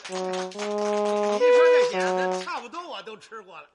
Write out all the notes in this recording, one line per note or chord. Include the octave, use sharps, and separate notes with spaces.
F#3
G#3
B4
F#3